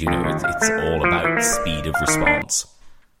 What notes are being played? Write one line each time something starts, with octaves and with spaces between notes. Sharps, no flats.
F2
D#2
F5
A3
F3
E3
A#3
D5
F5
D#3
D4